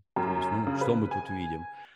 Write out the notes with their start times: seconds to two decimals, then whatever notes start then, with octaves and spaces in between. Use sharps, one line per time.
0.16 F#2
0.67 C#3
0.81 B4
1.11 G#5